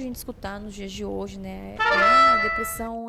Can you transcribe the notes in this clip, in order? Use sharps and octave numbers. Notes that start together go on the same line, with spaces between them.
A4
A#4
D5
F4
E5